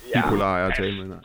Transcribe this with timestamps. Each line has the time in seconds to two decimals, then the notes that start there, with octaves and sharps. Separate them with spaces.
0.23 D3 F#3 A#3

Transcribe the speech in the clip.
Ja. bipolar at tale med.